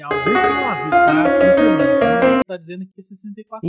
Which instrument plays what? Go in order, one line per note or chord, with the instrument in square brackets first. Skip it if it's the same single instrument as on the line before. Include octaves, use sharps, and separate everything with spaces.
[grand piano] G#4
G#4
F#4
G#4
F4
D#4
C#4
C#4
D#4
C#4
A#3
C4